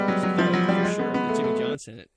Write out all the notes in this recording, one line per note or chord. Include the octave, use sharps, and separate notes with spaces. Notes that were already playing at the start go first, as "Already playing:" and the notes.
Already playing: G3 G#3 B3
F#3
F#3
F3
F#3
G3
G#3
B3
B3
A3
A3